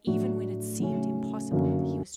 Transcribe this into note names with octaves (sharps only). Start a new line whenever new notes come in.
A2 F#3 A3 D4 F#4
C#3 F#3 A3 C#4
F#2 D3 F#3 A#3